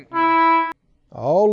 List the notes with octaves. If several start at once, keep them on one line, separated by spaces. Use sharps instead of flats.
E4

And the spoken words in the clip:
All